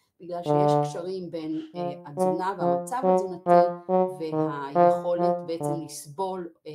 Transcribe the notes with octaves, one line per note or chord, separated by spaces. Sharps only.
D3
F3
F#3
F3
F#3
F3
F#3
D#3
F3
F3
D3